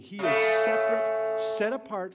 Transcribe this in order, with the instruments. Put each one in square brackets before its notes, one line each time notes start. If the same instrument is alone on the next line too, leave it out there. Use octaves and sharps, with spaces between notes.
[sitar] C#3 A3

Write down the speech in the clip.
He is separate, set apart